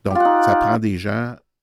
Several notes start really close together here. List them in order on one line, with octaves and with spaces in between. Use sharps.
G4 F4 F#5 D#4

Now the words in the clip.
Donc, ça prend des gens